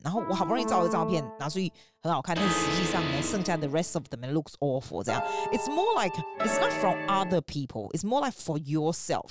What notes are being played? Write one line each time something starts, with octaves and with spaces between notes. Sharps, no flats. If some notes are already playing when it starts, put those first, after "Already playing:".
E4
A3
E2 D3 F3 A3 B3 D#4 E4 G#4
G3 G#3 F5 A5 A#5
D#3 A3 C#5 D5 E5 A5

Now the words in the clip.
然后我好不容易照的照片拿出去很好看，但是实际上呢，剩下的 rest of them looks awful。这样，it's more like it's not from other people, it's more like for yourself。